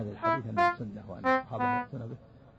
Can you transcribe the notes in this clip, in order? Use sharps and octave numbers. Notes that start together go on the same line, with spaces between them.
E4
F4
C4
B3